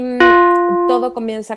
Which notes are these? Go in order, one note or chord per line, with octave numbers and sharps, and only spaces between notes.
F4